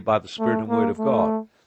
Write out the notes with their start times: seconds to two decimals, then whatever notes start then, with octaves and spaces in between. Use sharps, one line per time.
0.40 A3
0.69 A#3
0.99 A3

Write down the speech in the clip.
by the Spirit and Word of God.